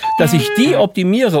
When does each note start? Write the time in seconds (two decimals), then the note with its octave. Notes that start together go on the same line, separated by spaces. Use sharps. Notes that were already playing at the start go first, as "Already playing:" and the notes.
0.04 A5
0.19 A#3
0.39 G#4
0.66 C#3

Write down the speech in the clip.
dass ich die optimiere.